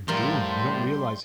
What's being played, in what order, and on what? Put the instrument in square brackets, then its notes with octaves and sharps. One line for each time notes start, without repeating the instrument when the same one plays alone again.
[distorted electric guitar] A2 [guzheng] F3 A#4 [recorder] G3 [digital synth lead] C6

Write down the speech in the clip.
doing. You don't realize